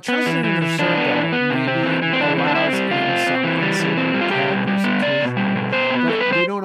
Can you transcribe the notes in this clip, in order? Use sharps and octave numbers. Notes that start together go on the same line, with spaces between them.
B3
E3
E3
E3
E3 D4
B3
E3
B3
C3
C4
E3
E3
C4
E3 D4
C4
D4
C4 E4
G3
C3 F4
C4
C4
E3
G3
E3
C4
G3
F4
B2 G4
G3
G3
B3
B2 D5
B2
G3
B2
B3 C5
B3
G3 A4
G3 B4
C5